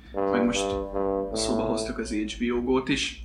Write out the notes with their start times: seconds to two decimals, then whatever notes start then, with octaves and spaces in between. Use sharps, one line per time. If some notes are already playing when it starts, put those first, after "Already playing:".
0.15 G2
0.54 G2
0.94 G2
1.32 A2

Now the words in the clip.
Meg most szóba hoztuk az HBO Go-t is.